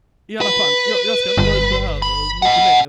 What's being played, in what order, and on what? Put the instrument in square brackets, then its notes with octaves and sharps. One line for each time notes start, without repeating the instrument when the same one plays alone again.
[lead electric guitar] B4
[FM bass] G1
[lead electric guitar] B5
D#5 F#5